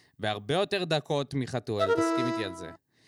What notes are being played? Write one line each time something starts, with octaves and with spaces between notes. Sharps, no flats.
E5
A#4
E4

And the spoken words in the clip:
והרבה יותר דקות מחתואל, תסכים איתי על זה.